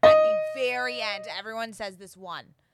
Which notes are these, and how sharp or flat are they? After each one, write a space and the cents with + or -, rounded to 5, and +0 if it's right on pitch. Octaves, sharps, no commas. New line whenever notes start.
D#5 -5